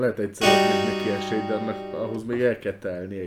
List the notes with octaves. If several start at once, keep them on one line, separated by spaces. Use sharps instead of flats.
G3 D#4 F#4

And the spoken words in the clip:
lehet egyszer adnék neki esélyt, de annak, ahhoz még el kell telnie